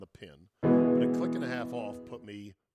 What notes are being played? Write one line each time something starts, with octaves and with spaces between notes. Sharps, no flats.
B2 E3 G#3 B3